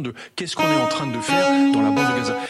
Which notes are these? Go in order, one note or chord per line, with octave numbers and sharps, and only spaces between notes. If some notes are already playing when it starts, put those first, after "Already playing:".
D#4
C#4
B3